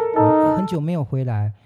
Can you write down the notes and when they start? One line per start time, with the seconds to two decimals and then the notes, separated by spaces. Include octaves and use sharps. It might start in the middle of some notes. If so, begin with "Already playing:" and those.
Already playing: A4 A#4
0.16 D#4 A4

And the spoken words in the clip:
然后很久没有回来。